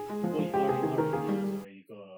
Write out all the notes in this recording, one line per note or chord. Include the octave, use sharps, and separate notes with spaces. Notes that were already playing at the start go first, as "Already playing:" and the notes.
Already playing: G#4
G#3
F3
F3
G#3 G4
C3 G#4
D#3 G#4
D#3 A#4
A#3 G#4
G3
G3